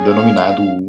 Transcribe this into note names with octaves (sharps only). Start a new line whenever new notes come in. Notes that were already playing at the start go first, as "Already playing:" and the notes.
Already playing: C#4 G#4
F5